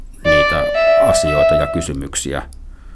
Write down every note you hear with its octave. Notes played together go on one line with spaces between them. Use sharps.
D5
E5
E5